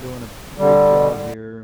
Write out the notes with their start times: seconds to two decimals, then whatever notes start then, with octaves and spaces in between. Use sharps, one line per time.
0.58 D3 G3